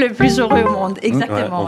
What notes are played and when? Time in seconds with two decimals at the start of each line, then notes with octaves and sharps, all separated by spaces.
0.19 C#2 C#3 E3 G3 G4
0.50 F2 E3 G3 G#4
0.66 C5